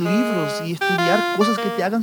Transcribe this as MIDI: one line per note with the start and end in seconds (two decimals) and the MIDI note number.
0.05 0.63 56
0.81 0.95 67
0.98 1.35 65
1.41 1.55 74
1.58 1.80 58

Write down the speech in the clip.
libros y estudiar cosas que te hagan